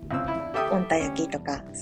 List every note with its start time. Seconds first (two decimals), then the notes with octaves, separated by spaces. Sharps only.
0.11 C#2 C4 E6
0.28 E4
0.54 G4 A4 E5 G5 D#6
1.00 C#4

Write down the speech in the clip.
温太焼きとか、